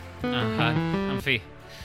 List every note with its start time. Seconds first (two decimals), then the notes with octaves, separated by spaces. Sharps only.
0.24 B3
0.42 A3
0.59 D#3
0.76 E3
0.94 G3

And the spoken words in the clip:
Ah, en fi.